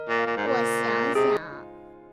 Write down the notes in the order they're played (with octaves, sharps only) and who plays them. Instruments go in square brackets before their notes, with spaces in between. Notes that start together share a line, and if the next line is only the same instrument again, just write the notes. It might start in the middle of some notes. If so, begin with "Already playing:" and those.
Already playing: [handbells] A#4
[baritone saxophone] A#2
A#2
G#2
A#2
[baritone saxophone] C3 [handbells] G#4